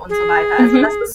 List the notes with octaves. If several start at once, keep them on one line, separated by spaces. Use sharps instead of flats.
G#4